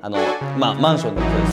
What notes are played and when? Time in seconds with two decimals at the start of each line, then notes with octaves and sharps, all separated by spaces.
0.14 D4 F#4 A4 G#5
0.41 C#3
0.86 E3
1.16 A1 E3 F#3 D#4